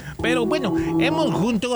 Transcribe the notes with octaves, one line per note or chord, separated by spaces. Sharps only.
E3
F#4
E3
E3
E3